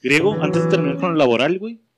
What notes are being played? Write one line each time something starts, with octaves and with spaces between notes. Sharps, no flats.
D3
E3
F#3
E3
C#4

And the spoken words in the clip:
Griego, antes de terminar con lo laboral, güey.